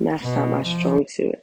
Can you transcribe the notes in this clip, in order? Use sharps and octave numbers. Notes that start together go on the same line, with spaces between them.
B2
F3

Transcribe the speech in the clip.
Math's not my strong suit.